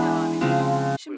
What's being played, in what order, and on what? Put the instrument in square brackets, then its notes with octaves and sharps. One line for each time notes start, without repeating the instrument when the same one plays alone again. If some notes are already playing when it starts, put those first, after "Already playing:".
Already playing: [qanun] E3 G#3 B3 D4
C#3 F3 G#3 C4